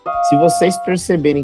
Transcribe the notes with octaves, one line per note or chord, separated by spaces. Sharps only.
D#5 F5 C#6